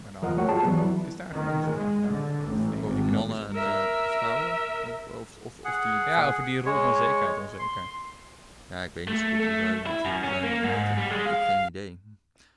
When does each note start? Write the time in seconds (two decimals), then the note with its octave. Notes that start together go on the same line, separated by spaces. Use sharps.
0.22 E2 F3 A#4 D#5 F#5
0.37 G3 A3 F#4 C#5 F#5 G5
0.48 F4 G#4 A5
0.63 E3 F#3 G3 B3
0.81 E4
1.32 D#3
1.65 G#3
2.09 D3
2.45 A1
2.82 G#1
3.52 A#4 E5
5.65 G#4 F#5
6.66 G#3 C#5
7.59 C6
9.08 A3
9.40 A3
9.87 E4
10.05 F#2
10.24 C#4
10.44 A#3
10.64 G#2
10.98 G3
11.11 G#3
11.26 F5